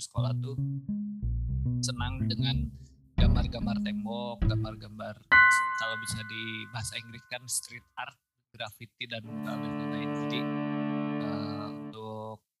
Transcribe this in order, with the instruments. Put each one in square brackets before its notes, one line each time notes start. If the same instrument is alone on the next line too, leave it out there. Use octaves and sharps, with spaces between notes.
[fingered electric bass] B2
C#3
G#3
A#1
C2
B2
F#1
A2
C3
C#2
[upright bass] D1 A#3
B3 C4
G#3
A2 E4
[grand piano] C6 F#6 B6
[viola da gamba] D3 A3